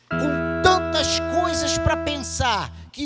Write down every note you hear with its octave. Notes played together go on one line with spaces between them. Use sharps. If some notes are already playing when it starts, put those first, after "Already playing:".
E2 E4 F6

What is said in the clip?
com tantas coisas para pensar que